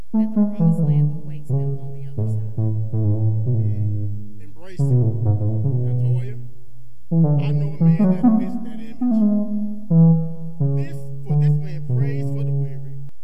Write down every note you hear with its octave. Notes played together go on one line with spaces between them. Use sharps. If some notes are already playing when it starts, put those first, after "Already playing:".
A3
G#3
E3
E3
D3
B2
C#3
G#2
A2
A2
A2
G#2
A2
B2
A2
G#2
C#3
B2
A2
G#2
G#2
A2
C#3
B2
E3
D3
C#3
D3
E3
G#3
F#3
B3
A3
B3
A3
G#3
E3
C#3
D3
B2
C#3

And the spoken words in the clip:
that the promised land awaits them on the other side. Hmm. Embracing. Now, Toya, I know a man that fits that image. This, for this man prays for the weary,